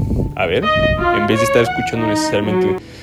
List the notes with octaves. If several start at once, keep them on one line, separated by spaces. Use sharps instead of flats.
D#5
F4
C#5
F#5
D#4
F#3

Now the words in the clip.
A ver, en vez de estar escuchando necesariamente